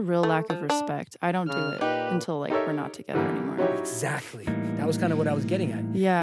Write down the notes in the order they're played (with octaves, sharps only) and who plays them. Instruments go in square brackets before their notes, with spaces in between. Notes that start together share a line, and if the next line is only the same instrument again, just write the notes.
[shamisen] A3
F3
D4
[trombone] C#3 [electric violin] F6
[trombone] A#2 [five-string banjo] D#4 [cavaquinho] G4 [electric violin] B4
[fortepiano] D#4 G4 A4 A#4 C#5 E5
D3 E3 G3 A#3
F#3 C#4 D#4 E4 G4 C#5
[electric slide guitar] A2 E3 G3 A#3 D#4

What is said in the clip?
real lack of respect. I don't do it until like we're not together anymore. Exactly. That was kind of what I was getting at. Yeah.